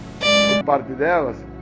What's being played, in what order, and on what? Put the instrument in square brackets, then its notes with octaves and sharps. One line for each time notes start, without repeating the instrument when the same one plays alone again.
[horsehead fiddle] G#3 [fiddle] D5